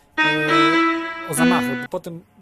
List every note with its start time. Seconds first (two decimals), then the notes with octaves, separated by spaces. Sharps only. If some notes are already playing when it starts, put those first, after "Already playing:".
0.17 D#4
0.47 E4
1.38 B3